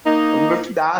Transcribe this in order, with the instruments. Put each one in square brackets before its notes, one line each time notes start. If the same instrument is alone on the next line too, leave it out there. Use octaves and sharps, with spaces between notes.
[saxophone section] A#3 D#4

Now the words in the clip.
vamos ver o que dá.